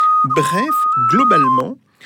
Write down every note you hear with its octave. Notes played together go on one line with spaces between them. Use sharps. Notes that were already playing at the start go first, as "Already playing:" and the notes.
Already playing: D#6
D#6
C6
D#6
E6
D#6
C6